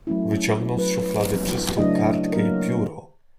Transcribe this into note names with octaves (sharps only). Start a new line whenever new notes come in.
F#3 A3 C#4 E4
F#3 B4
C#3 F#3 A3 D4 E4 D#5
F#3 A#3 A#4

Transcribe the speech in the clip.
Wyciągnął z szuflady czystą kartkę i pióro,